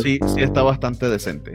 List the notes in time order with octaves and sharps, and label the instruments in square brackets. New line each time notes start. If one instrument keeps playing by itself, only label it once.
[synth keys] G1